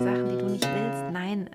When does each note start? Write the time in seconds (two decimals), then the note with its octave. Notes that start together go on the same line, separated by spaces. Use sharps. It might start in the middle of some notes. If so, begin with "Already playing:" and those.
Already playing: B2
0.62 C#3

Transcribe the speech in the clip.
Sachen, die du nicht willst. Nein,